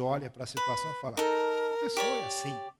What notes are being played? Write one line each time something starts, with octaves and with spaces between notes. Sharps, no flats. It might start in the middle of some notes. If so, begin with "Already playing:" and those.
B4
D#4 A4 A#4
G4 C#5 D5